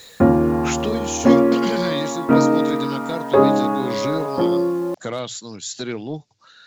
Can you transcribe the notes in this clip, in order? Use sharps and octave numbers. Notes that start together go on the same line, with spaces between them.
D#2 C#3 A#3 F4 C#5
C#3 A#3 C#4 F4
C#3 A#3 D#4 A#4
C#3 G#3 D#4 G#4 C#5
F3 C#4 F4 C#5